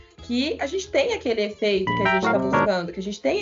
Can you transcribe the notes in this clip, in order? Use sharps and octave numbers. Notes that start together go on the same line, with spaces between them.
A#1 B5
E5 G5 A#5
A2 F#3 F#4 A#4 F5
C3
D#2 G#2 B2 D4 A#4 C#5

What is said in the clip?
que a gente tem aquele efeito que a gente está buscando, que a gente tem